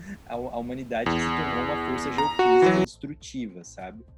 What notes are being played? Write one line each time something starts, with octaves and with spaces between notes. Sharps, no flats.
E2
A#5
F#4
E3 F#3